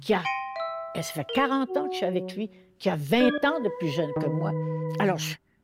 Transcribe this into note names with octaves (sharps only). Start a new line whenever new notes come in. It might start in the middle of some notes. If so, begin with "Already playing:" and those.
G5 C6 A#6 C#7 D#7
E5 E6
A#4 F7
F#4
F#3
D4 D5 G#6
B4
D#3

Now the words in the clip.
qui a, et ça fait 40 ans que je suis avec lui, qui a 20 ans de plus jeune que moi. Alors, je-